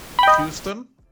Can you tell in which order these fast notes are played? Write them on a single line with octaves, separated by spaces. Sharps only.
B5 G5 D#5